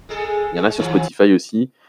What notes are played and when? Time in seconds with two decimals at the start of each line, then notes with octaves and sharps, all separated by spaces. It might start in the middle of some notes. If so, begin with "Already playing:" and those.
0.09 G#3 G#4 A4
0.56 G#3
0.79 D#3 F3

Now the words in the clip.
Il y en a sur Spotify aussi,